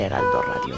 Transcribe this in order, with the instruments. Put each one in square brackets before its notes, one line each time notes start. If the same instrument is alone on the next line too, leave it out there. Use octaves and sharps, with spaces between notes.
[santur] B4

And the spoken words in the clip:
Heraldo Radio.